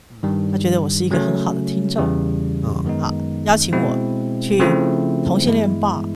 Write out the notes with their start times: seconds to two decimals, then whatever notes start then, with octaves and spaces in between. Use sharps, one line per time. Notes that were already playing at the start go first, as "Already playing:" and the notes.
0.23 G2 D#3 G3
1.11 C#3 F#3 A3 C#4
1.98 E2 C#3 E3 G3
2.84 F#2 D#3 G#3 B3 D#4
3.73 B2 G#3 C4 E4
4.60 C#3 F3 A3 C4 E4
5.46 G2 E3 G#3 B3 E4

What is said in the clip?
嗯他觉得我是一个很好的听众嗯，啊，邀请我去 同性恋 bar。